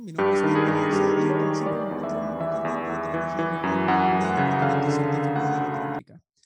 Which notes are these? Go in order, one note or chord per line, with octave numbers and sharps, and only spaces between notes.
G2 G4
D#3
G#4
G2
G2 G4
D#3
C#5
G2
E3 D5
E2
E5
E3
E3 E5
E2
E2
E3
E3
F#2
F#2 F#5
F#2
F#5
C#3
F#5
D3 F5
D3
D3
D2 F#5
D3
F5